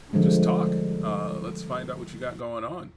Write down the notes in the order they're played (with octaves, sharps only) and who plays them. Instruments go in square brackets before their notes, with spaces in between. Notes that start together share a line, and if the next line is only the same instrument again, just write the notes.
[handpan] D3 F3 G3 G#3